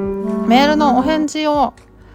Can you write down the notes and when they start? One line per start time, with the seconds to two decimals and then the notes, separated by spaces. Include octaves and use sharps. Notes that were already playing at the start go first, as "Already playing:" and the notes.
Already playing: G3
0.21 A3
0.48 A#3
0.76 A#3
0.95 C4